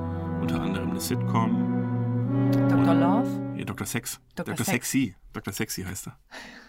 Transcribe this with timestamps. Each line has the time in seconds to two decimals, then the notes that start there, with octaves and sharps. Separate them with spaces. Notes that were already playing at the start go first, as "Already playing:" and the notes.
Already playing: F#2 E3 B3
1.08 A#2 F#3 B3
2.27 B2 G3 C#4